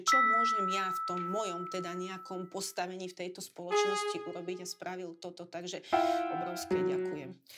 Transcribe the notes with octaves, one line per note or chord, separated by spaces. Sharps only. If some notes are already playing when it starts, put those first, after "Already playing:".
E6 B6
G#4
E4 F4 E5 F#5 G5
F#3